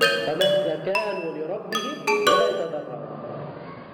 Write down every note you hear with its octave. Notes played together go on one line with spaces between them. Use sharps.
A#4 C#5 G6 A6 D#7 G7
D5 F#7
B5
D#6 A6
G#4 A5 D7 E7
B4 D5 C#6 D6 F#6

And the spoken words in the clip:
فما استكانوا لربهم ولا يتضرعون